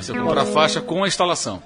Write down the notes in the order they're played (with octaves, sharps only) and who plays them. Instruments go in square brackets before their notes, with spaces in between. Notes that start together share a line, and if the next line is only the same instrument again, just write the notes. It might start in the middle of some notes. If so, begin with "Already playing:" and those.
[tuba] G#3 [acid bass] B3